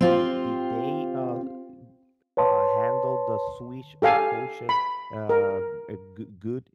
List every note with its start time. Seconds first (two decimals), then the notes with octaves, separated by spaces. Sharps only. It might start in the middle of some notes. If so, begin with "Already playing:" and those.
0.01 C4 F4 G4
2.37 B4 C#5 A5 C6
4.02 G4 A4 F5 G#5
4.69 B5
5.29 A#4